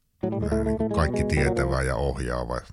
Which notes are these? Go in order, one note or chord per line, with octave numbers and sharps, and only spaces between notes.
A2 F#3
G3
G#3
A2 A3
A3
A2 A3
G#3
G3
B2
G#3
A#2 G3
F#3
F3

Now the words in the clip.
niin kuin kaikki tietävä ja ohjaava.